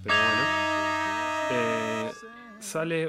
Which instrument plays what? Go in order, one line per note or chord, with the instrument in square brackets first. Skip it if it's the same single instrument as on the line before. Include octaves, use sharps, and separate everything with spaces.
[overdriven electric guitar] D#4 [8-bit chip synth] D#5 E5 [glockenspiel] D6 G#6 F7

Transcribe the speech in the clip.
pero bueno. Eh, sale